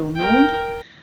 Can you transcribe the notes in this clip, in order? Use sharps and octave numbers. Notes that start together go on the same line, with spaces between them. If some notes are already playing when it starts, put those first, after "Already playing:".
A#4 G5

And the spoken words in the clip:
o mundo